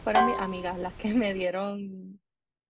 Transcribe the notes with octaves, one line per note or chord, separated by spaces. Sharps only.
G4 C#5 F#5 C6